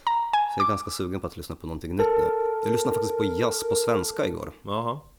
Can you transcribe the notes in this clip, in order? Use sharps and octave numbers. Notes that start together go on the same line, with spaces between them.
A#5
G#5
D6
A4 A#4 A5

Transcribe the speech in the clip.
Så jag är ganska sugen på att lyssna på någonting nytt nu. Jag lyssnade faktiskt på jazz på svenska igår. Jaha,